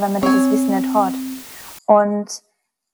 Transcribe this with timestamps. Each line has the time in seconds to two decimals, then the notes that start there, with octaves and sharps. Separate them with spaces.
0.23 C4 C#5 G#5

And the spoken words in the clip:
wenn man dieses Wissen nicht hat. Und